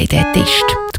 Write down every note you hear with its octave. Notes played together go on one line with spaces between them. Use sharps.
D4 G#5
C#5
G#4
B4
G#4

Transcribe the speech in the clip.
in diesen Test. Die